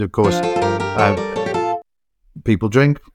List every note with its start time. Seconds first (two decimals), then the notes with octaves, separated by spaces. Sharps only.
0.24 F3 D4 F4
0.43 F4 A4
0.56 A4
0.61 G2 G4 A#4
0.80 G4 A#4
0.98 G3 A4 C#5
1.17 A#4 D5
1.36 A#2 A4 C#5
1.46 G4
1.54 F4 A4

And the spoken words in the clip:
Of course, uh, people drink.